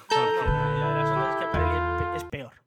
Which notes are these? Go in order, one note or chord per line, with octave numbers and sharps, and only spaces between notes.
A4 A#5 G6
A#1 D3 B4
E4
G4
E2 F4